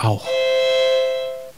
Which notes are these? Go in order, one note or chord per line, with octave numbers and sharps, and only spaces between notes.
C5 E5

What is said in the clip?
auch.